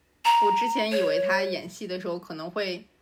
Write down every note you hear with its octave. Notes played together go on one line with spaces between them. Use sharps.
A#5
C#5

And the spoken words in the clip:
我之前以为他演戏的时候可能会